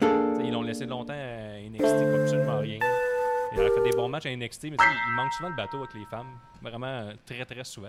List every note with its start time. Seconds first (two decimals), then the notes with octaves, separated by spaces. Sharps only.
0.02 A#3 D4 G#4 A4
1.79 D3 A3 C5
2.81 B4 A5
3.56 G4 A#4
4.79 A#5 E6 G6 B6 C7